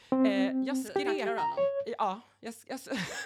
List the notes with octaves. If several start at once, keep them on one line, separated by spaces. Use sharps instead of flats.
C4
G4
A#5
C#5